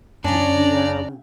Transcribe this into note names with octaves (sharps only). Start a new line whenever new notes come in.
F#2 C#3 C#4 D4 D5 A#5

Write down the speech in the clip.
ที่ดีงาม